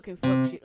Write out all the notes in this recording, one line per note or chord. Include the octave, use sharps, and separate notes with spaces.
C3